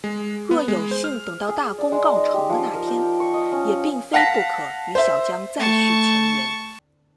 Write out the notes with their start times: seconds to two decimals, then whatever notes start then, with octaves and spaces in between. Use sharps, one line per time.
0.04 G#3
0.51 B3
0.68 G#3
0.91 C5
1.04 F6
1.49 G#4
1.78 D5
1.92 G#3
2.16 D#4
2.34 G4
2.50 F3
2.74 A#4
2.88 G5
3.20 C#6
3.34 D#5
3.52 C#4
4.13 F5 F#5 A5 A#6 B6
4.95 C5 E5
5.59 A3 A5 C#6